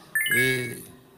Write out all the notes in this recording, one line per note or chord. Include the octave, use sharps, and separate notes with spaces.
A6
C7
F#7
G#6
C#7